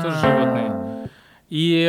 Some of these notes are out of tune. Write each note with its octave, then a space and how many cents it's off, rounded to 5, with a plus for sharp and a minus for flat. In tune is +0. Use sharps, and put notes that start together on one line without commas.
A3 +20 C4 +0